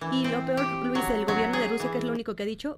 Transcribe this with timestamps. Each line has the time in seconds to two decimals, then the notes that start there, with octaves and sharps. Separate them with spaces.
0.01 E3
0.24 C4
0.57 G4
0.95 F#3
1.28 F#3
1.53 G#4
1.80 E3